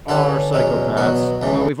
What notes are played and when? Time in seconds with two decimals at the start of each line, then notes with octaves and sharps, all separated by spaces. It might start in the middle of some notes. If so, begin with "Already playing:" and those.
0.08 D3 G3 C#4 E4 B4
0.53 E2 B2 F#3 C#4
0.97 B2 F#3 B3 F#4
1.42 C#2 C#3 E3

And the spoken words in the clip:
are psychopaths. Uh, we've